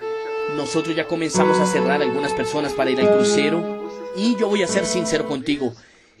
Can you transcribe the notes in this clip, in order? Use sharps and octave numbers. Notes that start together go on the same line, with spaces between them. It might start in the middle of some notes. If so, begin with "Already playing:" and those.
Already playing: A4
F#3 B4
A4
A4
G#4
G#3
B4
A3